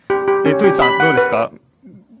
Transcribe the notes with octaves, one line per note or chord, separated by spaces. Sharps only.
G4
G4
C#4
G4
B5
F#5
B4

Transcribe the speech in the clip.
えー、トゥイさん、どうですか？